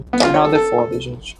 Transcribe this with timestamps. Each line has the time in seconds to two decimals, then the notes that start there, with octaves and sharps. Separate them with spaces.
0.13 B3
0.24 F4
0.34 C#5
0.45 A4
0.55 A4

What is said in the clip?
O Tornado é foda, gente.